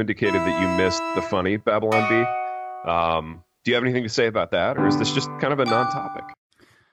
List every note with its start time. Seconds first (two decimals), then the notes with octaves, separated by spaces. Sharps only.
0.25 E4 E6
1.92 F#4 D#5
4.78 D3 B3 G4
5.66 G5 D6 F#6